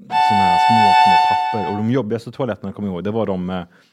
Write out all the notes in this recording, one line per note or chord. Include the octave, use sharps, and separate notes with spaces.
F#5 A5